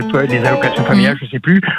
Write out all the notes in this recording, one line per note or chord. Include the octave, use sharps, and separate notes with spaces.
A3
B3
A#2 C#3 B4
G#3 D4 C#5 G#5 A5
D4 F4 G#4 A4 C5 D#5
F#2 A#3 F5 A#5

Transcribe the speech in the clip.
les allocations familiales, je sais plus.